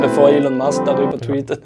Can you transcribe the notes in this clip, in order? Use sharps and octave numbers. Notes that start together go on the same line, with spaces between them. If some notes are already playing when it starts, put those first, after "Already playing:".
Already playing: B2 A3 C4 E4 B4
F2 D3 G3 C4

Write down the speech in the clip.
bevor Elon Musk darüber tweetet.